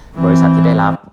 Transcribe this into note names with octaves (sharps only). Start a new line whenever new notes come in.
E3 C4